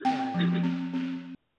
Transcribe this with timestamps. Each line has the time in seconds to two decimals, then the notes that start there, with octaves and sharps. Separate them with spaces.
0.05 C4 G5
0.34 F3
0.63 C4
0.93 C4